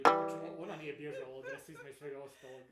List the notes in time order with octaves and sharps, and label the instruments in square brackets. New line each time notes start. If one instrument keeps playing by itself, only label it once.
[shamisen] E3 G3